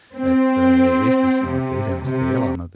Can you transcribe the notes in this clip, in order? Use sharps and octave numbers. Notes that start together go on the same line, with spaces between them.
C4
C3
C3